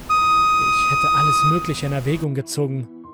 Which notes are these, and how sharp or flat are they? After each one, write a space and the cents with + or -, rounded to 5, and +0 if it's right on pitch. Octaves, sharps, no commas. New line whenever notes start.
D#6 +10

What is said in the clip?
Ich hätte alles Mögliche in Erwägung gezogen,